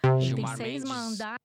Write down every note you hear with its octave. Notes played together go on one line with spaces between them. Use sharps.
C3